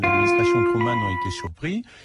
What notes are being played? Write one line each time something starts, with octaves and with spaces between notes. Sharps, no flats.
F4
B5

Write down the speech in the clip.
l'administration Truman, ont été surpris.